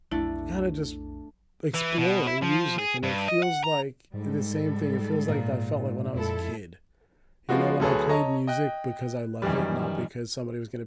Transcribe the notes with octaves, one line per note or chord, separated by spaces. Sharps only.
B1 F2 A3 D4 E4
E3
B2
E4
F3
G#4
G2
D#5
F#5
A#5
G#2 G3 G#3 A4
A#2
F2 G#3 E4 A4
F3 G#3 B3 F4 F#4
D2 F#3 G#4 A4 B4 C#5
C#5 D#5 A5 A#5
D#5 G5 F#6
F#2 D#3 E3 G3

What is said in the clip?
kind of just exploring music and it feels like the same thing it feels like i felt like when i was a kid you know when i played music because i love it not because somebody was going